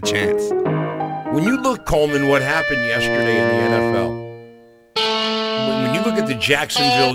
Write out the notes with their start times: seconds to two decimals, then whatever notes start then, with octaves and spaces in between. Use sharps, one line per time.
0.03 G#2
0.22 G#3
0.51 F#4
0.65 G#1
1.00 G5
1.25 D#4
1.46 F6
2.09 D5
2.95 A#2
4.96 A3
6.76 B3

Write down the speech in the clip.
chance. When you look, Coleman, what happened yesterday in the NFL, when, when you look at the Jacksonville